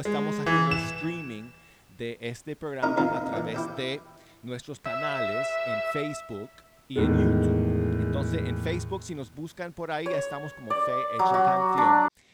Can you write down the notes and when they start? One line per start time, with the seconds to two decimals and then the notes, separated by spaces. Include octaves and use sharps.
0.05 G#3
0.46 E3
0.71 E7
2.83 C3 D#4 E4 A#4 D#5 A#5
2.97 B3 C4 D#4 F4 A#4
3.16 D#5
3.33 A#2 E3
3.54 E4 G4 C5
4.86 E5
6.96 E2 A2 D#3 G#3
10.06 C#5
10.70 D5
11.19 F#3
11.34 F#4
11.78 D4